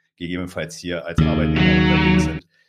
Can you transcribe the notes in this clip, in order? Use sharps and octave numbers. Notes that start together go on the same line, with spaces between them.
D#2 C#3
F#3